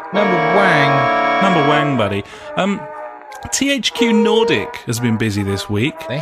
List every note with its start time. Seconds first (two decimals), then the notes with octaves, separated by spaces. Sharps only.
0.14 D3 A#3 E4 A#4 C#5 C#6
3.99 A#4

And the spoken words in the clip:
Number Wang. Number Wang, buddy. Um, THQ Nordic has been busy this week.